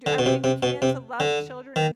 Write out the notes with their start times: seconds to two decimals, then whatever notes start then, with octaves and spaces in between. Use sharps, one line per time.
0.06 D3
0.18 B2
0.26 C3
0.44 C3
0.63 B2
0.82 C3
1.20 D3
1.76 D#3